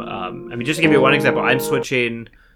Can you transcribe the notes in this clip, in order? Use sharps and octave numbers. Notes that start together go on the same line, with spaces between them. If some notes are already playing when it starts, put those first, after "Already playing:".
Already playing: F3 A#3
C#5
D#3 G#3 A#4